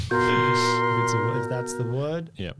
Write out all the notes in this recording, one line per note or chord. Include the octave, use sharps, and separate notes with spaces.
A#2 B3 F#4 A#4 C6 G6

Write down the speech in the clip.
if it's a, if that's the word Yep.